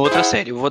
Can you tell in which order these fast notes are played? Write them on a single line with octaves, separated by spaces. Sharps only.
C5 G#4 E4 F#5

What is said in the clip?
outra série. Eu vou